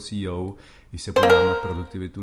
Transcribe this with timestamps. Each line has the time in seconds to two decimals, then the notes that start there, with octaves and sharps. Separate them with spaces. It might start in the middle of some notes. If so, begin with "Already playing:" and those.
1.16 C5
1.23 A#3
1.30 A#4